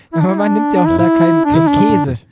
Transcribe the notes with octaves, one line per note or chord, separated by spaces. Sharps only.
E4
D4
E4
D4
D4
E4
E4
D4
E4
D4